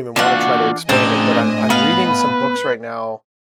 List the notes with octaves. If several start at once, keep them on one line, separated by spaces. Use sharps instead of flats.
A#2 E3 D4 F4 F#4 F#5
A2 C#3 C4 D4 D#4 D#5 G#5
B3 B4 F5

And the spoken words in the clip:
even want to try to explain it. But I'm I'm reading some books right now